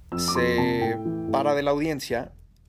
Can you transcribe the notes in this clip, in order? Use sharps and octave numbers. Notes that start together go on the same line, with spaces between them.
F2 E6
D6
F2 C6
C3 A5
A2 G5
E3
A2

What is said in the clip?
se para de la audiencia